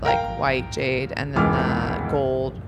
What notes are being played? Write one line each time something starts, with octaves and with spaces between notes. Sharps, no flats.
A#4 F5 G5 A#5
E1 C#2 G#2 E3 D6 F6